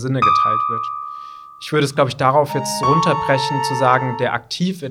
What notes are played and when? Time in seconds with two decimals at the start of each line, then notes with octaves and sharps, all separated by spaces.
0.22 D6 D#6
2.49 G#3 A#5
2.83 A4 C#6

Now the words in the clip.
Sinne geteilt wird ich würde es, glaube ich, darauf jetzt runterbrechen, zu sagen, der aktive,